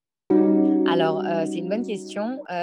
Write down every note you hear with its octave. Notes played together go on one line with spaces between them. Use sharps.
G3 C#4 D#4 F#4